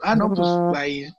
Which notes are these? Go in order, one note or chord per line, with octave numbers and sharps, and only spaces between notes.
D#3
F#3
G3
F3